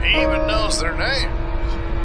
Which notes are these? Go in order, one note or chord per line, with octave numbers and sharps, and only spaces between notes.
D#4 C#5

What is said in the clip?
He even knows their names.